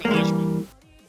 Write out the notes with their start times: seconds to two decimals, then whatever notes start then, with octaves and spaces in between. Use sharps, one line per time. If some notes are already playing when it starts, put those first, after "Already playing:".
0.05 A#3
0.08 G2
0.11 G#3
0.14 E3
0.16 G3